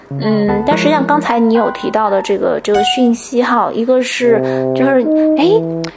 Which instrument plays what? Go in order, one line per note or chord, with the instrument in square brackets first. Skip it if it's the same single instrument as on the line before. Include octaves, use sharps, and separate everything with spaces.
[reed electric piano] C#3
D2 B3 A4 F#5 A5 B5
F3 G#3 E4 A#4 C#5 F#6
F5 A#5 B5
G5 B5 C6 F#6
A5 A#5
[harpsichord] F#5
[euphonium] C3
D#4
E3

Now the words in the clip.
嗯，但实际上刚才你有提到的这个这个讯息哈，一个是就是，哎，